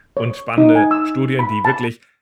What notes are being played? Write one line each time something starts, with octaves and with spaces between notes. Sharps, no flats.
C#5
D#4
G#5
E6
B5
A5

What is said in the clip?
und spannende Studien, die wirklich